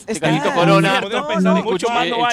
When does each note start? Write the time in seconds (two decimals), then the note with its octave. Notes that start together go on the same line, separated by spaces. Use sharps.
0.24 D#3
0.61 E3
1.35 F#3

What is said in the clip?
Tecatito Están. Corona. Podría No, pensar no, en mucho Chucky- más no el hay.